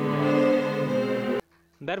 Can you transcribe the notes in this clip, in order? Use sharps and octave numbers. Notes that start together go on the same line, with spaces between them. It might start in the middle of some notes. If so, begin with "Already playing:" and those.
Already playing: D3 G#3 B3
C5
B2 G#3 C4 C5